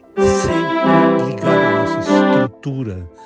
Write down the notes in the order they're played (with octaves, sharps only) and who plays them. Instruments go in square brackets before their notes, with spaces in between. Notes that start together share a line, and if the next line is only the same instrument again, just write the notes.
[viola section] G3 C4 G4
E4
E3 G3 C4
E3 G3 D4 E4
G3 C4 D4